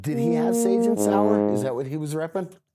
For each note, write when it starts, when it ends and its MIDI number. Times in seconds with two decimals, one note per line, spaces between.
0.13 0.93 58
0.97 1.64 44